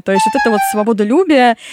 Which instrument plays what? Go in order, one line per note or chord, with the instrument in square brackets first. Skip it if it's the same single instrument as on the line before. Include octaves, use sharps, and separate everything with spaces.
[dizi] A5
G#5
G5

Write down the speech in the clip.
То есть вот это вот свободолюбие,